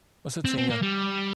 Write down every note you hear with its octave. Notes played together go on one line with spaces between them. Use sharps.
C4
C4
A#3
G3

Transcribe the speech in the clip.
og så tænkte jeg,